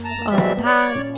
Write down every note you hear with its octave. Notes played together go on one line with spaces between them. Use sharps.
A5 A#5
G#2 B2 E3 G3 C4 E5
C#5 D5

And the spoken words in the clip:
嗯，他